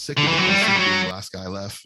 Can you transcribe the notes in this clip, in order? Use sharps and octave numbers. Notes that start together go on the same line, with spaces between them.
D3
E3
F#3
G3
A3
G3
F#3